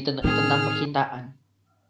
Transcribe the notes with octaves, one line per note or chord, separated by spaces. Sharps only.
A2 D#3 C4 G#4 F6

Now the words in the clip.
ten- tentang percintaan